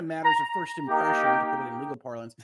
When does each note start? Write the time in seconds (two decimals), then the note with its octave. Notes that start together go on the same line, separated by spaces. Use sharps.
0.24 A#5
0.88 A#3 D#4 G4
1.20 G5